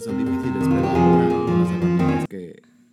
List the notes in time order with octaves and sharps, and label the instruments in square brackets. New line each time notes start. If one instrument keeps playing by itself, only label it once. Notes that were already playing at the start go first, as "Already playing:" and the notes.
Already playing: [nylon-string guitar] A#4
C3
C3
C3
D#3
F4
C3
G4
F3 G#4
A#2
A#2
F3
F3
F3
D#3 C4
C#4